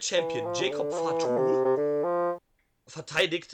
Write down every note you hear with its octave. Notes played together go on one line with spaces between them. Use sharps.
E3
F3
C3
D3
F3
E3
B2
C3
C3
D3
F3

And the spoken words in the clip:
Champion Jacob Fatu verteidigt